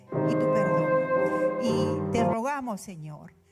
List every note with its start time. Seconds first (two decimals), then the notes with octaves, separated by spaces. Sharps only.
0.12 C3 D#3 G#3 D#4 C5
0.63 F3 C4 D#4
1.15 F3 G#3 D#4 G4 C#5
1.66 G2 D#3 G3
2.18 F3 A#3 F4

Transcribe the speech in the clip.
y tu perdón. Y te rogamos, Señor,